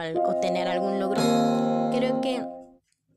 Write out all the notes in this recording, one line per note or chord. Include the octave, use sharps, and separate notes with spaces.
F3 C4 F4 D#5 F5
D#2 G#5 D#6